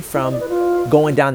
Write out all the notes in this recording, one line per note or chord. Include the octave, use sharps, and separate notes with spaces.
E4
D#5
D5
B4
F4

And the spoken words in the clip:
from going down